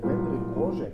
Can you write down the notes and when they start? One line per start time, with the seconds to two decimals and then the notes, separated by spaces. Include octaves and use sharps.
0.02 C2 A#2 F#3 B4
0.56 C2 A#2 F#3